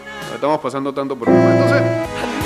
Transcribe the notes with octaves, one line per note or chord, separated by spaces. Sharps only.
A#2 F3 G3 C4 E4